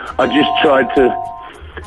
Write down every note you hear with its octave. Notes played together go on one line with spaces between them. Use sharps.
F5 F#5 A#5 C6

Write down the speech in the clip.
I just tried to